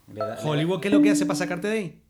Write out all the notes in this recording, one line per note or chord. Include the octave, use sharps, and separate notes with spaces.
E5
D4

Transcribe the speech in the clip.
Le da- le da- Hollywood, ¿qué es lo que hace para sacarte de ahí?